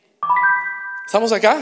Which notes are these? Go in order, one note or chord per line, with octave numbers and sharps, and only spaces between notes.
D6
B5
B6
G6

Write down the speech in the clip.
¿Estamos acá?